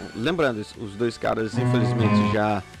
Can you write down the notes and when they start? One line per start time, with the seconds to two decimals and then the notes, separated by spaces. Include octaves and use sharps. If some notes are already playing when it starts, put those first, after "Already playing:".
1.54 B2
1.98 G#2 G#3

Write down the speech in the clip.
lembrando, os dois caras infelizmente já